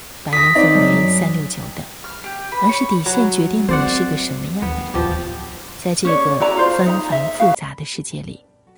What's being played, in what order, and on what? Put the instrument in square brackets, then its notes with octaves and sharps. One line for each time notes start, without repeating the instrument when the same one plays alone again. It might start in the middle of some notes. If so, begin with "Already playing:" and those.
[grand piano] D#6 A#6 [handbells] B6
[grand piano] C4 D#4 D5
F#2
[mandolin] F6
G4
B4
C#5
[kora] F#3
[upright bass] C4 [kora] C5 D5 F#5
[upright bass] D#2 [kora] B3
[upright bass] D1 E2 [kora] F3 G4
[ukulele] C#4 C#5 D5
E4 F#4 D5 A#5
F4 C5
D#4 E5 A#5
E5
F#4 F5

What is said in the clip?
把人分为三六九等，而是底线决定了你是个什么样的人。在这个纷繁复杂的世界里，